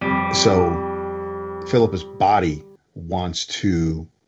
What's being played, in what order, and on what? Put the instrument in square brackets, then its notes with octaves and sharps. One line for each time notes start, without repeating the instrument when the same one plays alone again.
[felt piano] F2 [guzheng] G3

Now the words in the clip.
so Philippa's body wants to